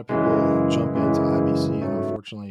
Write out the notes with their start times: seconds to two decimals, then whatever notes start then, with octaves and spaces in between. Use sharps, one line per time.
0.09 F#2 C#3 E3 G#3
0.95 F#2 C#3 E3 G#3
1.82 G#2 F#3 A3